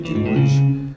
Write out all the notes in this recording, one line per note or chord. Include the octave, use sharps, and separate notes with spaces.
E3
G#2
A2
C#3